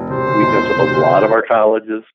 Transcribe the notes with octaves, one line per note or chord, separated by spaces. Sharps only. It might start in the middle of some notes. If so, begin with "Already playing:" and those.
Already playing: E1
C3 C5
D2
E1
E1
C3
D2